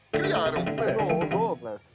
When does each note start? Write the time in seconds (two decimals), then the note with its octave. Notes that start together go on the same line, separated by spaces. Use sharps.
0.14 A2 D3
0.24 A2 D3
0.36 A2
0.46 C3
0.56 C3 F3
0.67 A2 D3
0.78 C3
0.88 C3
0.99 D3 G3
1.10 F3 A3
1.21 D3 G3
1.31 C3 F3